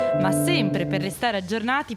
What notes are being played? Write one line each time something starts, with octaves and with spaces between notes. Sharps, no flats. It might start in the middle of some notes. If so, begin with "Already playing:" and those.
Already playing: B4 C5 E5
D3
D3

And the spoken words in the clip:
ma sempre per restare aggiornati.